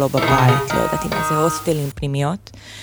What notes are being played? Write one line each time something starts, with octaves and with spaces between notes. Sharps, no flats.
E3
D#3
C#3
B2
C#3
D#3
D#3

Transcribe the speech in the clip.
לו בבית, לא ידעתי מה זה הוסטלים, פנימיות.